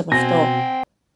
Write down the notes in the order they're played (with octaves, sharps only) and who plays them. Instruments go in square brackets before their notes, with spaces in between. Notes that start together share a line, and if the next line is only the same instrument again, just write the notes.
[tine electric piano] B2 [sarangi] C4 [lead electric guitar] G5 G#5 [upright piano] A#6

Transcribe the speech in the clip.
από αυτό